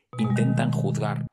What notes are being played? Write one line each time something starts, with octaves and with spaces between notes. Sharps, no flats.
B2
G#3
B2
G3
D#3